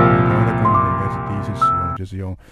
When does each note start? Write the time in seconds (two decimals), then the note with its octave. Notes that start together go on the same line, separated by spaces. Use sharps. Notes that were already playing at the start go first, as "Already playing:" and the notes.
Already playing: C2 A#2 F3 A#3 F4 E6
0.65 C6
0.75 D6
1.62 E6